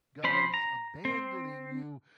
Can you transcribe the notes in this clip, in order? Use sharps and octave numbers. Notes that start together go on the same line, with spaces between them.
F3 C#4 C5 B5
A#5
C4